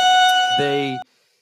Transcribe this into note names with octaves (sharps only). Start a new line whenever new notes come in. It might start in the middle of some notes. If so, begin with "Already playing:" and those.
Already playing: F#5